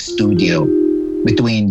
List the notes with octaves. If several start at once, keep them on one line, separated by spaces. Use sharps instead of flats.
F4
F4
D#4 G4